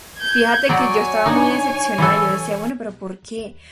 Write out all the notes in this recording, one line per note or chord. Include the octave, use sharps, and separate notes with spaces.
G6 G#6
F#3 F#4 C#5 D5 G#5
D4 D#4
E3 A4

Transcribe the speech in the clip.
fíjate que yo estaba muy decepcionada. Yo decía, bueno, pero ¿por qué?